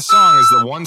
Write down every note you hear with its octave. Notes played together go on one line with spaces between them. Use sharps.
E6